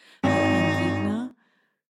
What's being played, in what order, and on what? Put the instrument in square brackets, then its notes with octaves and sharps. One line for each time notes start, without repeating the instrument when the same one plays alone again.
[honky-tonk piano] G#1 [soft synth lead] G2 [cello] D#4